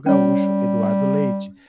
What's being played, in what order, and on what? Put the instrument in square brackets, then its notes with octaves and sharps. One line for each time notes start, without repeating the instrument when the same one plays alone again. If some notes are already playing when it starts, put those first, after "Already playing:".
[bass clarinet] G3 [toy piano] C#4 C#5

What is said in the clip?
gaúcho Eduardo Leite,